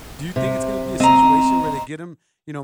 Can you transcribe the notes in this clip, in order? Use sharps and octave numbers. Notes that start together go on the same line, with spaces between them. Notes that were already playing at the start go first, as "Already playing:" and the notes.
C3
C4 D#5 A#5